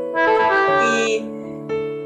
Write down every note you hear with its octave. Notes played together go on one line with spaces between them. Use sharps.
E4
A4
E4
G4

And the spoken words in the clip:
E